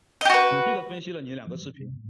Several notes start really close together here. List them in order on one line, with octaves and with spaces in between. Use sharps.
D#5 G4 F#4 B4